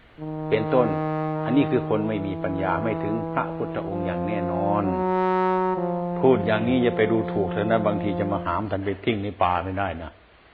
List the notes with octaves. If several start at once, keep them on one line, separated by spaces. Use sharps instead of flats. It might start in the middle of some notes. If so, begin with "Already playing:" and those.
D#3
E3
F3
F#3
F3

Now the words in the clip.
เป็นต้นอันนี้คือคนไม่มีปัญญาไม่ถึงพระพุทธองค์อย่างแน่นอนพูดอย่างนี้อย่าไปดูถูกเถอะนะบางทีจะมาหามท่านไปทิ้งในป่าไม่ได้นะ